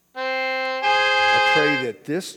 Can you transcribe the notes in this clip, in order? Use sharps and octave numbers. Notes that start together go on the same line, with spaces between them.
C4
G#4 C5 G#5